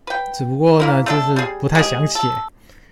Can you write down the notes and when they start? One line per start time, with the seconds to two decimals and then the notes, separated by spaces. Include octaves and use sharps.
0.07 B4 G5
0.80 E3 A#3 E4
1.06 A3 D4 A4
1.36 G3 G#4
1.75 G#3 G4 G#4
2.15 A4